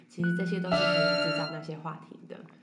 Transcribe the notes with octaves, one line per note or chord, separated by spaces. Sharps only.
F3 F#6
D3 D4 E5 F6